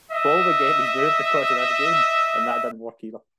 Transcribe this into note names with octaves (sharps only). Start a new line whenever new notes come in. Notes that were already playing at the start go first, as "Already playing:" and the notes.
D#5 E5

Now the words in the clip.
probably getting his move because of this game, and that didn't work either.